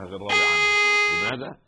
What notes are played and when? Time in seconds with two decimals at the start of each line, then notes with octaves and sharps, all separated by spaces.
0.30 G#4